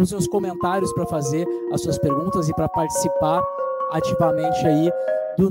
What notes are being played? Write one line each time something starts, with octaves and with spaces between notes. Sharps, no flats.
F4
F4
C6
A#4
F5
A#4
F4
F4
C#5
C#6
C#6
F#5
A#5
C#5
C#5
C#6
C5
C#6
C5
C5
F#5
D#5
C5
D#5